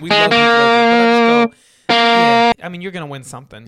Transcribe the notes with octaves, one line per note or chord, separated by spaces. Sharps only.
G#3
A#3
A#3